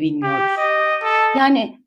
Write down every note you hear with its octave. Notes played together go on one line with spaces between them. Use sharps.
G4
D#5
A4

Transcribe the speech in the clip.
bilmiyoruz. Yani